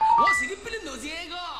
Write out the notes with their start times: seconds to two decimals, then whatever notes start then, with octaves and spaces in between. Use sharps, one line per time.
0.01 A5
0.10 A#5
0.18 D6
0.27 B6